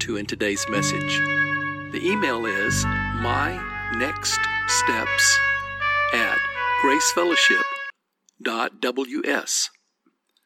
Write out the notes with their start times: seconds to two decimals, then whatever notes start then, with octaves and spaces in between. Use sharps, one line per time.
0.58 C#5
2.08 B4
2.46 C#5
2.83 A4
3.20 F#4
3.57 G#4
4.31 A4
4.69 B4
5.06 C#5
5.81 D5
6.19 C#5
6.56 B4
7.31 C#5